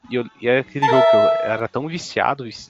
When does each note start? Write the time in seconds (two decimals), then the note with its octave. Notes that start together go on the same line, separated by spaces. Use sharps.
0.82 A5
0.88 A#4
0.93 E5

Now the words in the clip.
E, eu, e é aquele jogo que eu era tão viciado,